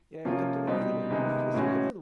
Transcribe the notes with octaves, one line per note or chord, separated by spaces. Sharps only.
C3 F3 A#3 C#4 F4
B2 G3 C4 D#4 G4
C3 D#3 G#3 B3 D#4
A2 E3 G#3 C#4 F#4